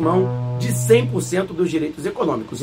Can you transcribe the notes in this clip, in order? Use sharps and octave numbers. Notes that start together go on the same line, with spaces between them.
B2